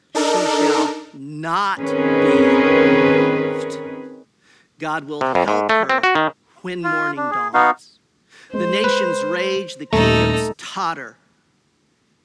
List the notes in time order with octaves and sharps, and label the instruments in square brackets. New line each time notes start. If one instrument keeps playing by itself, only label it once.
[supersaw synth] D4 D#4 A4 A#4
[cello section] D#3 C4 C#4 G#4 A#4 B4
[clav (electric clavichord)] C3
F2
G#2
A3
C4
F#4
D#3
[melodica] F4
D4
G#4
B3 D#4 F#4 F5
[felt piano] G#3 [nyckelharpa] C5
[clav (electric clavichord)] B4
[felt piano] D#1 [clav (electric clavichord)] A3 [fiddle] D#4 A4 [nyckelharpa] A#5